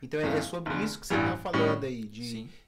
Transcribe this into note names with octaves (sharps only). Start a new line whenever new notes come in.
G1 F2 C#3 E3 A3
F1 E2 D3
A1 G2 E3 G3
A2 G3 C#4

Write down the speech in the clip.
Então é, é, sobre isso que você está falando aí, de, Sim